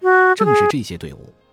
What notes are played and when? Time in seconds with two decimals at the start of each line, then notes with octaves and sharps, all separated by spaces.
0.03 F#4
0.39 A4
0.45 G#4